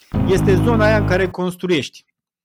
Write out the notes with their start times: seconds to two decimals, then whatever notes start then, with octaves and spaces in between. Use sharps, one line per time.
0.14 D#1 G#2 C3
0.36 G#1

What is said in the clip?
Este zona aia în care construiești